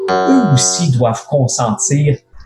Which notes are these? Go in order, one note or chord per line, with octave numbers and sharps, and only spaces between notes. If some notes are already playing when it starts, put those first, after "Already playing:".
F#2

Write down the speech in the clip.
eux aussi doivent consentir